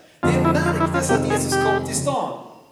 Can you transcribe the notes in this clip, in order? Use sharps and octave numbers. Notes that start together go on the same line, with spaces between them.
F2 D3 F3 G#3 F4
E4
F4
E4
F4
F2 C3 D#3 G#3 C4 G4
G#4
G4
C#3 F3